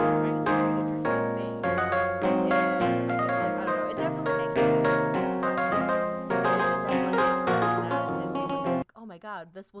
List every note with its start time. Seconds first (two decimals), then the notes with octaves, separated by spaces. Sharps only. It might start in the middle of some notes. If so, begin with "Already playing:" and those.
Already playing: G#2 D#3 A#3 F4 G#4
0.46 G#2 D#3 A#3 G#4 C5
1.05 A#2 G#3 C4 A#4 C#5
1.64 F#2 C#3 F3 C#5 F5
1.78 D#5 F#5
1.92 C#5 F5
2.22 G#2 F#3 C4
2.51 C#5 F5
2.80 A#2 F3 C4
3.10 F5
3.19 D#5
3.29 C#5 F5
3.38 G#2 F3 A#3
3.67 C5 D#5
3.97 C3 D#3 A#3
4.26 A#4 C#5
4.56 C3 D#3 A#3
4.85 A#4 C#5
5.14 C#3 F#3 C4
5.43 C5 D#5
5.58 C#5 F5
5.72 F2 C#3 G#3 C4 D#5
5.81 F5
5.89 C5 D#5
6.30 C3 F#3 A#3 A#4 C#5
6.45 G#4 C5
6.59 G#4 C5
6.89 C#3 F#3 C4
7.13 A#4
7.18 G#4 C5
7.47 A#2 F3 A#3 F#4 A#4
7.62 F4 G#4
7.91 C#4 F4
8.06 F2 D#3 F#3
8.35 C#4
8.49 C#4
8.64 C3 F3 C4